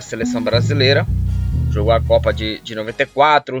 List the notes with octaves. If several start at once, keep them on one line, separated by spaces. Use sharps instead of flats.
B3
A2 D#3 F3
B1 F#2
D#2 B2